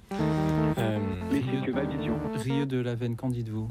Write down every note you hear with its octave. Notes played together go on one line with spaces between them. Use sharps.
G3
D#2 D#3 A3
G3
A3
G3
A3
A3
G3
D#2 D3 G3
A3
A3
A#3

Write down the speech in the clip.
Euh, Mais c'est que ma vision. Rieux de la veine, qu'en dites-vous?